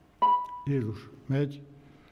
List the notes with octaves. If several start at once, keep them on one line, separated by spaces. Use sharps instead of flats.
B5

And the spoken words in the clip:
Jézus megy